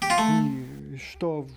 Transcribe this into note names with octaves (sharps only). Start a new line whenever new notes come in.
G4
F4
A3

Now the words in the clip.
iš to